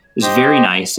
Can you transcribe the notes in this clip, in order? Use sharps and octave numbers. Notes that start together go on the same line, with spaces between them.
G4 C5 D#5 G5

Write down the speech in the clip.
is very nice.